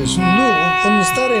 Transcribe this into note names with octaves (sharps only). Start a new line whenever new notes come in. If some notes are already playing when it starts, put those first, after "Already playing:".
Already playing: C2 C3
F#4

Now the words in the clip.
есть, ну, он не старый,